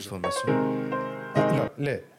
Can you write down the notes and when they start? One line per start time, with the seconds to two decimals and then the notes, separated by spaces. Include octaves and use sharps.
0.24 C#5
0.36 C5
0.47 C3 D#3 G#3 C4 A#4
0.92 C5
1.36 C3 D#3 G#3 C4 D#5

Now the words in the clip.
formation ah, là, les.